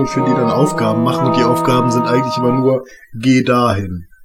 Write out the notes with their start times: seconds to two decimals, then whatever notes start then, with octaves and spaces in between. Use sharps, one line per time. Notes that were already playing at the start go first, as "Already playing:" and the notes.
Already playing: D#4
0.11 D#3 F#3
0.57 F#3
0.68 E3
1.17 E4
1.24 D#4
2.35 E3